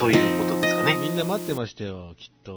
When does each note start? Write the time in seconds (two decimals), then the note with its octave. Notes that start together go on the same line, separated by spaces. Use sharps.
0.13 F3 C4 D#4
0.63 D#5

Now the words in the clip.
ということですかね。みんな待ってましたよ、きっと。